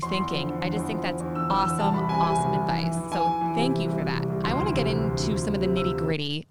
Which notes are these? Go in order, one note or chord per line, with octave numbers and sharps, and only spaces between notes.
E2 C6
E2
F3
D3
E2
E2
F3
D3
E2
D3 E6
E2 E6
E2 E6
C2 A5
C2 B5
C3 G#5
C2 G#5
C2
C2
E3
E3
E3
E3 G#5
E3
E3
C3
E3
C2
C3
C2
C2
D2 C6
E3
C3
E3
D2
D2
F3
C3
C3
F3 E6